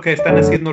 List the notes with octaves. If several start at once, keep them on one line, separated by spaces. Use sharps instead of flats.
D5
F#2 D3 F#3 A3 C#5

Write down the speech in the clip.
que están haciendo